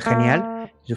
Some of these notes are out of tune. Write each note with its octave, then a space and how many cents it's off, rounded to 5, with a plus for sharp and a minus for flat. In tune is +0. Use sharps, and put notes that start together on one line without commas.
A#3 -45